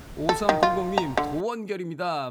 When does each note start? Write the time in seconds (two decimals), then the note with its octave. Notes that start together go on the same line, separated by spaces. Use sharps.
0.29 A4
0.49 D#3
0.63 F4
0.98 A#5
1.17 D3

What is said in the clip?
5300님, 도원결입니다.